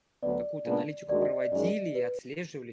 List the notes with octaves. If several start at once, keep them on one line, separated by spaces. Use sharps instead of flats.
D2 D3 F#3 B3 D5
A#2 G#3 B3 D4
D#2 D#3 G#3 D4 F#4 D5
D#5
D#5
D5
F#2 D#3 G#3 D5
B4